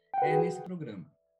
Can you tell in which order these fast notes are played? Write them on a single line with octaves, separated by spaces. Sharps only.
G5 F#5 B4 F#4 G#4